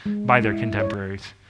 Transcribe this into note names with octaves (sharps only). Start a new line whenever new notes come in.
G#3
E4
C#5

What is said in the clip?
by their contemporaries.